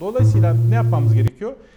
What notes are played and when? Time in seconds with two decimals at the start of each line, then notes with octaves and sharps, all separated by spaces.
0.19 A2
0.34 A2
0.48 A#2
1.05 A2